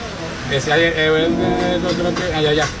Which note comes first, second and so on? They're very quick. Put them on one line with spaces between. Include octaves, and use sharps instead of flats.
C#4 F4 E4 A#3 F3